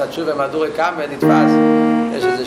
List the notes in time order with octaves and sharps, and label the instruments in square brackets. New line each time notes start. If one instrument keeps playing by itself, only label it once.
[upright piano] D#3 [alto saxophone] A#3
[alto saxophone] F#4